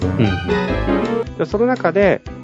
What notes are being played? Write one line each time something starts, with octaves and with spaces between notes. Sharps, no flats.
F#2 D3
G5 D#6 F#6
F#3 G#4 B4 A5 A#6 D#7
G#1 C4 C5 D5 E5 G#5
G3 C#4 D#4 F4 G#4 A4
A#3 A4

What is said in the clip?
うんうんでその中で、